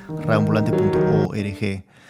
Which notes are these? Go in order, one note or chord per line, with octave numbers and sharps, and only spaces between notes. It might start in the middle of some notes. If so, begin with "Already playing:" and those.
D#3
D#3
D#3
F#3
D#3